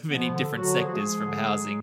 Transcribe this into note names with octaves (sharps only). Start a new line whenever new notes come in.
B2 F3 B3
D3
D3 F#3 F#4
F3 G#4
F#4
G#3 G#4
F3
D3
F#3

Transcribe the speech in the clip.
many different sectors from housing